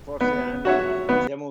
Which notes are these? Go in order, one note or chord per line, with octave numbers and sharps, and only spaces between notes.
B3
F#4 C#5 E5
B3